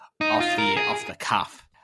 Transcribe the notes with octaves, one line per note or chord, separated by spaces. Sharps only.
D#4
F4
A#4
G#4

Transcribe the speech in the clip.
off the off the cuff.